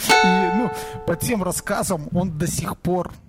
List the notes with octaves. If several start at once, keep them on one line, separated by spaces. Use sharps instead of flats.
A4 F#5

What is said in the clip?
и, ну по тем рассказам он до сих пор